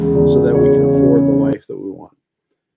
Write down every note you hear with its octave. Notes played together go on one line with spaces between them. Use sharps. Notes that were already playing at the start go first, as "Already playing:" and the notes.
Already playing: E2 C#3 G#3
E2
C#3 C#5
C#4